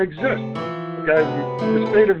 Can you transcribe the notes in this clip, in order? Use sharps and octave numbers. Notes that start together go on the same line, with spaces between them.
A2 C3
E3 F3 E5 C#6
F#2 C3 G#3 B3 B4
F3 A3 E4
A2 A4 C5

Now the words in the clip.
exist. Okay, the state of